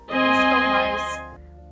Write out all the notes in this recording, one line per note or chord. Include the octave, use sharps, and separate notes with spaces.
C4 D#5 G#5 C6